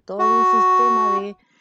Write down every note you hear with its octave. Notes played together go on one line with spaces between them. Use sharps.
F#4